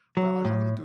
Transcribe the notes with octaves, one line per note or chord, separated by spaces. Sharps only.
F#3
A2